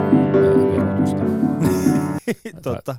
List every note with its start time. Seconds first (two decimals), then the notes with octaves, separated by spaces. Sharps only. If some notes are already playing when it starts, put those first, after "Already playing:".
Already playing: G2 D3 A3
0.12 D3
0.34 G2 G3
0.56 D3
0.77 G2
0.99 D3
1.21 F#2 A3
1.42 D3
1.64 F#2
1.86 D3